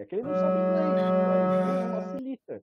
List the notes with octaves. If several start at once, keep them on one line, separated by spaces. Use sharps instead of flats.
F#3 G#3